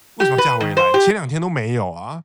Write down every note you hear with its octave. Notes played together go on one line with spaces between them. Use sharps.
G4
B4
D#3
C5
G4